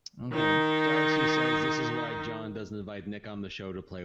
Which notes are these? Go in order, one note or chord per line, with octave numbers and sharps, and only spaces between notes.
D#3 D#4